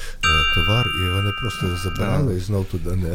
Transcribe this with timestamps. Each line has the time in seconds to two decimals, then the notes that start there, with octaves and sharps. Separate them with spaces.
0.23 D#6 E6 G6 D7 F7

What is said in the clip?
е, товар, і вони просто його забирали і знов туди несли.